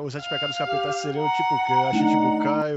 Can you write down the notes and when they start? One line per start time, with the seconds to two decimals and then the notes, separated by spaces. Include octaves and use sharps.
0.20 F5
0.65 G4
1.17 F#5 A#5
1.93 A3 D4 D#4 A#5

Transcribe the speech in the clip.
os sete pecados capitais seriam tipo o quê? A Chichibukai,